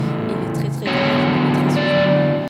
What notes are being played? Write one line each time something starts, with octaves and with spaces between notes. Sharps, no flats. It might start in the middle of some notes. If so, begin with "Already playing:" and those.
Already playing: C#3 E3 A3
D3 F#3 B3 C#5
D5